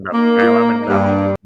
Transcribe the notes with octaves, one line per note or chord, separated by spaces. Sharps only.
A#3
G2